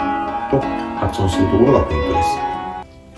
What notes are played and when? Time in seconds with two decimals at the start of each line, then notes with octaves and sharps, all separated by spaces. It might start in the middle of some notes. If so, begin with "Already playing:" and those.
Already playing: G#3 C#4 E4 D#5
0.28 A#2
0.62 A#3 C#4 E4
0.97 A#2
1.32 A#3 C#4 E4
1.66 F#3 C#5
1.91 B4
2.02 C#4 E4
2.14 G#4
2.36 F#3 F#4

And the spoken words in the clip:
トと発音するところがポイントです。